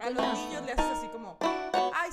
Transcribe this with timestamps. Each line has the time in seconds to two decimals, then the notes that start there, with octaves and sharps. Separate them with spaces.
0.18 A3 B3
0.78 D#4 A#4 A5
1.41 D4 E4 F#4
1.74 B3 F#4 C#5 F#5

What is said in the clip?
A los coñazo? niños le haces así como, ay,